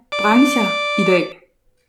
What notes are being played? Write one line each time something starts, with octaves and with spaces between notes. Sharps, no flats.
D5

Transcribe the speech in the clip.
brancher i dag.